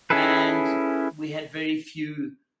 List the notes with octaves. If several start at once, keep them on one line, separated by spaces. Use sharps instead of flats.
C#4 E4 G#4 A4 B4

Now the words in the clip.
and we had very few